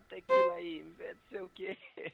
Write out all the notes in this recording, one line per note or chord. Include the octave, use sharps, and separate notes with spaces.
C5